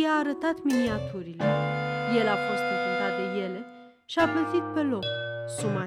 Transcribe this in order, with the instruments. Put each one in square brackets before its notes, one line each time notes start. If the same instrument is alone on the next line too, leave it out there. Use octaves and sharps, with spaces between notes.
[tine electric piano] E4 F#4
[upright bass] E3
[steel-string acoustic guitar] A4 C5
[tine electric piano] F2 C4 C#5 [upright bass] C3 E3 [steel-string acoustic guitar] D5
[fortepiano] D2 D5 [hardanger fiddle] B3 F5
[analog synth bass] G#2 [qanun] A#3 F4 G4 [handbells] D#4
[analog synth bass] A#2 [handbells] D5
[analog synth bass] B2 [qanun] D3 C5 D#5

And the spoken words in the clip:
i-a arătat miniaturile. El a fost încântat de ele și a plătit pe loc suma